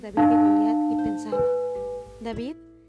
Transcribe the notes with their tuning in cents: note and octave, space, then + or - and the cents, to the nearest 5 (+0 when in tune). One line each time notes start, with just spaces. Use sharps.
D4 +45 F5 +0 A5 +10
B4 +0 G#5 +0